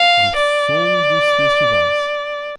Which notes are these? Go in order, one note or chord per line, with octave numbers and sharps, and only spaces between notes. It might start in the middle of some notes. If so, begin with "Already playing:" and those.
Already playing: F5
D5